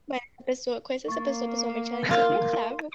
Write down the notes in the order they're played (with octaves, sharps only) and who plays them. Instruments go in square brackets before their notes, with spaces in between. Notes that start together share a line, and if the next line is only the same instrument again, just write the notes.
[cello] A#3 [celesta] C#6 A6
[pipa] F4 [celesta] A#4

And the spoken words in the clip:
mas a pessoa, conhecer essa pessoa pessoalmente, ela é insuportável.